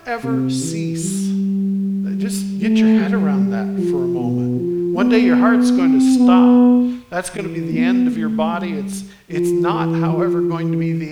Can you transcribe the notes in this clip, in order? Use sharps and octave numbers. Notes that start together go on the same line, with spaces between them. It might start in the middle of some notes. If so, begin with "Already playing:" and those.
C3
E3
G3
G3
A3
G3
G3
F3
B2
F3
B3
C4
B3
E3
B3
A3
G3
F3
E3
F3
E3